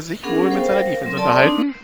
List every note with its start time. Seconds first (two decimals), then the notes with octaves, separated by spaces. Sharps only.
0.23 B3 C#4 D4 G#4 A#4 F#5
0.51 A4 C5 F5 G5
0.67 A#4
1.02 F#3 C4
1.17 A4 D5 A5 C6
1.39 D4 D#4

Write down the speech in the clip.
sich wohl mit seiner Defense unterhalten.